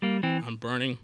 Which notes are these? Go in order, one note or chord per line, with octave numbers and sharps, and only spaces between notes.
G3 A#3
E3 C4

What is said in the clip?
I'm burning.